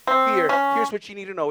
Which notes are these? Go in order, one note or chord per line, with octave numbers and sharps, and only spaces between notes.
C4
C#4